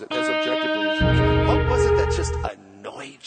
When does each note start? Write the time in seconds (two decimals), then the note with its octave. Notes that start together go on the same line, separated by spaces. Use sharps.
0.11 D#4
1.00 D#1 B1 F2 G#4 A#4